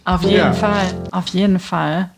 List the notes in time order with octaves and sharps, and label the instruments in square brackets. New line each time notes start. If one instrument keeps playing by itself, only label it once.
[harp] F1 F2 F3 A3 C4 [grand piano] G3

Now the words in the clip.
Auf jeden Ja. Fall, auf jeden Fall.